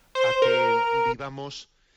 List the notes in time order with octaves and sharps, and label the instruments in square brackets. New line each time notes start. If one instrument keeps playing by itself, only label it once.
[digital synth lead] C5
A#4